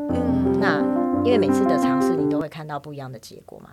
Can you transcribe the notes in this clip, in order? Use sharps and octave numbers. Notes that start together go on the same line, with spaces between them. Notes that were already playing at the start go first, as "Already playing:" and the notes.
Already playing: D4
F2
C3
G3
D4
C4
F4
G2
G3
C4
F4
C4
G4
D3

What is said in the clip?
嗯，那因为每次的尝试，你都会看到不一样的结果嘛。